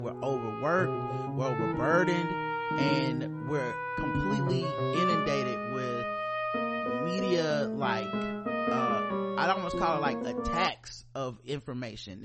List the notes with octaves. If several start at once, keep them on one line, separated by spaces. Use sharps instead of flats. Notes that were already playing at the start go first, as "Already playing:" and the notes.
Already playing: B2
G#4
C3
B2
C3
C#3
A4
E3
D#3 A#4
D#3
D#3
D3
D#3
B4
D#3
D3
C#3
C3
C#5
C3
F#3 D5
G#3
D#5
A#3
B3
B3
A3
G3 E5
G#3
A#3 D#5
A#3
D5
G#3
G3 C#5
F3
E3
A#3
B3
A#3 D5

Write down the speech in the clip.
We're overworked. We're overburdened and we're completely inundated with media like uh i'd almost call it like attacks of information.